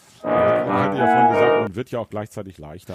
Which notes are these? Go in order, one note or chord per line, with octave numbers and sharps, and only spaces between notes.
A#1 E2 D#5
G2
A#3 E4 E5 F#5 G#5
D2 B2 E3 G#3 D#4 A#4